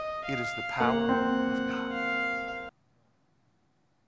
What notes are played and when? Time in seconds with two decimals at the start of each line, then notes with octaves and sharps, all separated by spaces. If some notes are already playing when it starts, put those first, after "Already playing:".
Already playing: D#5
0.24 F5
0.80 A#3 F#5
1.09 C4
1.92 F5